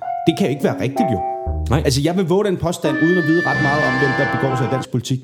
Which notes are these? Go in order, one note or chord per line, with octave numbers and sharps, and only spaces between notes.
F5 F#5
C#4
F#4 E5 G5
D#2
D#4 D5
C2 E3 A#3 C4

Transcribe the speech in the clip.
Det kan jo ikke være rigtigt jo. Nej. Altså jeg vil våge den påstand, uden at vide ret meget om, hvem der begår sig i dansk politik.